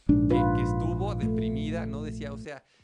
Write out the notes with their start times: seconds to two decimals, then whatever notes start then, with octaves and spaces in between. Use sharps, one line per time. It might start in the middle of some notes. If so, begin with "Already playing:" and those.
0.09 A#1 G#2 D4
0.30 F4 B4
1.23 A3